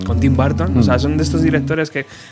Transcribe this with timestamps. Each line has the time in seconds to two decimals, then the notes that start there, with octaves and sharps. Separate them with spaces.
0.09 F2
0.15 A3 B3
0.29 C#3
0.44 G#3 A#3
0.52 F2
0.69 C#4
0.73 C#3 C4 D4
0.95 E2
1.02 C4 D4
1.17 C#3
1.31 B3 C#4
1.39 C#3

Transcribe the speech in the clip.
¿no? con Tim Burton? Mm. O sea, son de estos directores que,